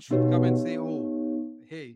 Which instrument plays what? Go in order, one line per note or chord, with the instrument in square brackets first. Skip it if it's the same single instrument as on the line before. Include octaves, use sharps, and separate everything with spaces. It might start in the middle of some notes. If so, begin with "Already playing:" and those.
[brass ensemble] B2 [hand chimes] B3 D#4 G4 C#5